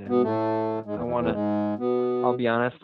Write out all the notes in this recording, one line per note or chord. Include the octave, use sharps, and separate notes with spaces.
B2 B3
A2 A3
G#2 G#3
E2 E3
E2 E3
E2 E3
G#2 G#3
B2 B3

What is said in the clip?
animal. I want to. I'll be honest.